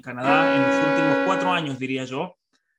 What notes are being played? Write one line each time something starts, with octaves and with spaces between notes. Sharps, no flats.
C#4 B4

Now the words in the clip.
Canadá en los últimos cuatro años, diría yo,